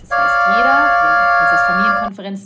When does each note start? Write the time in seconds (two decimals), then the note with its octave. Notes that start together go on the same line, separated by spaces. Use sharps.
0.11 C#5 D5 F5